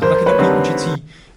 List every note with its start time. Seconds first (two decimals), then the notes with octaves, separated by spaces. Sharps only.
0.02 F2 A#4 C5
0.26 B4 C#5
0.38 D3 G3 C4 D#4